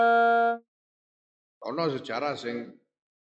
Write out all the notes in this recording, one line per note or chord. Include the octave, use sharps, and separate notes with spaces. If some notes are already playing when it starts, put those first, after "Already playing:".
Already playing: A#3